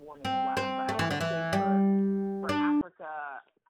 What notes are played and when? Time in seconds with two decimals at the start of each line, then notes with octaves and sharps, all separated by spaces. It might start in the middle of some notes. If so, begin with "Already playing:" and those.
0.25 C4
0.57 C4
0.89 A3
0.99 E3
1.11 D3
1.21 E3
1.53 G3
2.49 D4